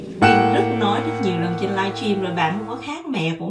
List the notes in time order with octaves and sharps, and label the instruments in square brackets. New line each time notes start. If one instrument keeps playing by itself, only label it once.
[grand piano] A2 A#3 F#5 G5 F#6 E7